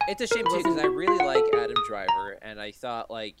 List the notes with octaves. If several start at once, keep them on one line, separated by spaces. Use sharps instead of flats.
G#5
A#4
B5
E4
F#4
F4
F#5
A4
G#4
D#6
A#5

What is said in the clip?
It's a shame It too because I really like Adam Driver, and I thought like